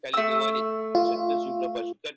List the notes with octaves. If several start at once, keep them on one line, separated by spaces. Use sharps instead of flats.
A3 E6
F4